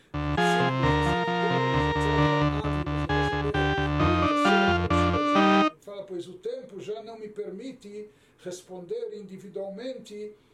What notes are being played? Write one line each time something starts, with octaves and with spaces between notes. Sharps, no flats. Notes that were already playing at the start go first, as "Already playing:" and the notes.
D2
F3 G#4
C3
D2 A#4
F3
F3
C3
D2
D2
D3
D2
D2
D2
D2 G#4
D2
D2 G4
D2
F2 D#4
D4
G3 F4
F2
F2 D4
D4
G3 D#4